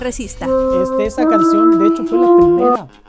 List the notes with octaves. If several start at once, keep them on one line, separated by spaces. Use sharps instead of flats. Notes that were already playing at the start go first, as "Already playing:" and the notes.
C4
D#4
E4
E4
F4
B3